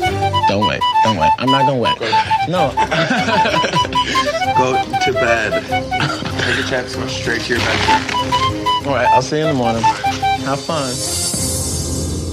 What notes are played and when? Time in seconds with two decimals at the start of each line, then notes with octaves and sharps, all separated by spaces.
0.02 F#5
0.22 G5
0.33 B5
0.42 A5
0.61 B5
0.81 B5
0.94 A5
1.06 B5
1.21 A5
1.47 B5
1.59 A5
1.85 B5
2.12 A5
2.30 A5
2.38 G5
2.58 G5
2.77 A5
2.97 E5
3.17 F#5
3.31 B5
3.36 A5
3.55 B5
3.75 B5
3.95 B5
4.15 C6
4.26 D5
4.32 E5
4.40 F#5
4.46 G5
4.54 A5
4.73 G5
4.93 G5
5.00 F#5
5.14 E5
5.26 D5
5.51 E5
5.71 F#5
5.91 F#5
7.87 A5
8.14 B5
8.32 B5
8.40 C6
8.66 B5
9.05 A5
9.44 E5
9.64 G5
9.83 A5
10.03 G5
10.22 G5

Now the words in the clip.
Don't wait. Don't wait. I'm not gonna wait. No. Go to bed. Take your chips, go straight to your bedroom. All right. I'll see you in the morning. Have fun.